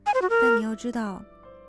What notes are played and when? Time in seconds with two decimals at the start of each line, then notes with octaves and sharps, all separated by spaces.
0.06 G#5
0.14 C5
0.22 F#4
0.30 A#4